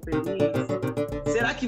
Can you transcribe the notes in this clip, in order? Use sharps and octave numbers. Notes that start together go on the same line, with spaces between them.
C3 D#3
D3
D3
C3 D#3
D3 F#3
C3 D#3
D3
D3
D3
C3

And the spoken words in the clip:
feliz. Será que